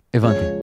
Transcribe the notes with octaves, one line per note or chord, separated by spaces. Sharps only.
C#2 C#3 F3 G#3 C#5